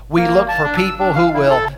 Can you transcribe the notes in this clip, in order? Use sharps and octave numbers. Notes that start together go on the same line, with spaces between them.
A#3
A5
D4
E6
D4
F5
E4
A4